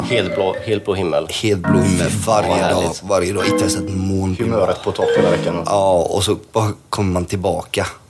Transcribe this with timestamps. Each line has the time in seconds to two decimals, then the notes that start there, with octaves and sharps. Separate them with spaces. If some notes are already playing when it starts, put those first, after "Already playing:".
Already playing: F3 A#3 C#4 E4
0.10 D5
0.26 D5
0.32 C#5
0.54 C5
1.64 D3 F#3 A3 C#4
2.42 C#5
2.51 C5
3.40 G3 A#3 D#4 B4
5.02 A#4
5.08 B4
5.15 D#3 G#3 C#4 E4 C5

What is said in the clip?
Helt blå, helt blå himmel. Helt blå himmel varje dag. Varje dag. Inte ens ett moln. Humöret på topp hela veckan. och- Ja, och så bara kommer man tillbaka.